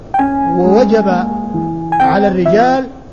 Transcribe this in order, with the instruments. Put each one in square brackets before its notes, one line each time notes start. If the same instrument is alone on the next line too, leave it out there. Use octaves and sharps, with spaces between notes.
[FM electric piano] G5
[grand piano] C#4 [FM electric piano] G#5
[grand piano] G#3
A#3
E3
[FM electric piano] G#5
[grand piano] C4 [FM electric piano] G5
[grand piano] F3 [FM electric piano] E5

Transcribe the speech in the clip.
ووجب على الرجال